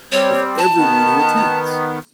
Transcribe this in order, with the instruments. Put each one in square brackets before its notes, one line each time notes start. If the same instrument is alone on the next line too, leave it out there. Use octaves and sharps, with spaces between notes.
[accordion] G3 C4 [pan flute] C#5
[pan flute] A5
[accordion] D#3 B3